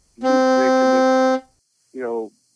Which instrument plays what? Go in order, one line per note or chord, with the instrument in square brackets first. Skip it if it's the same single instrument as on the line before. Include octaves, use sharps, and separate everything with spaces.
[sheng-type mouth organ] C4